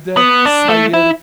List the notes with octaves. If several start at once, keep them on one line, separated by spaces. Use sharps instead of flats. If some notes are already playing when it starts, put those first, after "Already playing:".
B3
D4
A3
E4